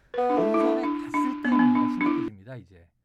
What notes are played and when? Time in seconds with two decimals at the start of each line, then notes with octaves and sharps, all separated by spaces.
0.14 B3 B4
0.30 D4
0.37 A3 E4
0.54 E4
0.60 D4
0.83 D4
1.14 D4
1.45 B3
1.52 D4
1.59 B3
1.75 D4
2.01 D4
2.06 E4